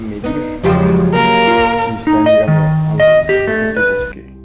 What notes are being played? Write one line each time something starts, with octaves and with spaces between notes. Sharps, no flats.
B3 D#4
E2 C#3 F3 F#3 G#3 G4
C#3 A#3 A#4
F4
D#4
D#5
D#3
D#5
G4
A3
B4